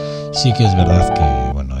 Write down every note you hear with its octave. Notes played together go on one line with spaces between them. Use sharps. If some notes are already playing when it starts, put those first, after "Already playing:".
Already playing: D3 A3 D5
F#5
F#5
G5
A2 F#3 A3 F#5
D5
F#5
G5
G5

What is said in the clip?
sí que es verdad que bueno